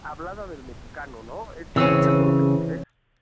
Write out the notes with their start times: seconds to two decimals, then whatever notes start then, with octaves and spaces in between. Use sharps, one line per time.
1.76 C#3 E3 C4 C#4 E6